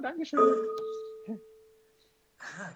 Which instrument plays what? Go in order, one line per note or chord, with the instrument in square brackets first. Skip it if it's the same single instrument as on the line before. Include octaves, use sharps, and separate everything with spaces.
[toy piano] A4 D#6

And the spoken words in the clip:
Dankeschön. Ah,